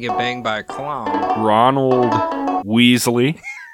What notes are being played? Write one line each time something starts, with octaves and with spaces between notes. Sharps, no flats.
F#4
G4
D4
E4
F#4
G4
F#4
D4
E4
C#4
F#4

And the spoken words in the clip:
get banged by a clown. Ronald Weasley.